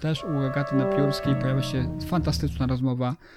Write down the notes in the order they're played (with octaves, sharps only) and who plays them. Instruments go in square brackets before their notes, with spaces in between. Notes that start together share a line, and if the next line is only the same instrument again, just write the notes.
[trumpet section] C#5 D5 E5
[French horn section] G3
[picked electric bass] C3 F#3 A3 [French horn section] D#4
[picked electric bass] F1 E2
D1 E2